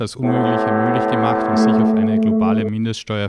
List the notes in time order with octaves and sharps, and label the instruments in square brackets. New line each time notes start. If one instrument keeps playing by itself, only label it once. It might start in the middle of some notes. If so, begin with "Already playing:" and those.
[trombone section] A2 C3 B3
[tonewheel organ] A3